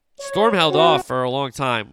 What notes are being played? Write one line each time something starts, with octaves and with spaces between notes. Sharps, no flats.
C#5
C4 F#4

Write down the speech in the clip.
Storm held off for a long time.